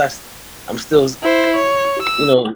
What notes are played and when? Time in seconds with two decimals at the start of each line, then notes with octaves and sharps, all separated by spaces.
1.23 E4 C5
1.56 C#5
2.02 E6